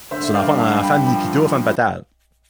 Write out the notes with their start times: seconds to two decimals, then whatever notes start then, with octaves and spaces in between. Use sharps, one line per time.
0.11 D3 C5 E5
0.35 D5 F5
0.43 G2
0.59 F5 A5
0.74 G2
0.82 G5 B5
1.06 F3 G5 B5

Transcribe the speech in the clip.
Son enfant, en femme Nikita, femme fatale.